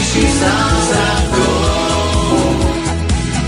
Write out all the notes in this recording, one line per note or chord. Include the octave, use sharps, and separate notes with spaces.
E3 C#4 D4
E3 F3 A3
B1 G#3 B3 B5 F#6 G#6
G5 C#6 D6
C4 G#4
E1 G#2 C3 C#5 G5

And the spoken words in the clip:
ríši zázrakov.